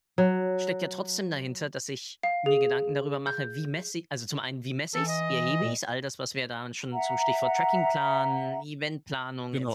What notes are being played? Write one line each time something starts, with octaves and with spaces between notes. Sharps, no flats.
F#3
F5
G#4
G6
E3 A4
D#5
A#2
E5 F#5 A#5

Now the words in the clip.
steckt ja trotzdem dahinter, dass ich mir Gedanken darüber mache, wie messe ich, also zum einen, wie messe ich's, wie erhebe ich's, all das, was wir da schon zum Stichwort Trackingplan, Eventplanung genau.